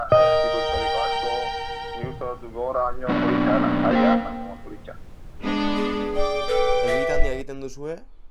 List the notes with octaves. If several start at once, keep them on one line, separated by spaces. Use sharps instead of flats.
A#4 D#5 G5
F#2 B2 D4
A#3 C5 F5 G5
G#3 B3 D4
G#4
D5 G5 D6
A4 B4
E5